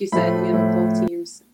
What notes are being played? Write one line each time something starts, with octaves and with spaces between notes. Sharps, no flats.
A2 F3 A3 B5
A2 F3 A3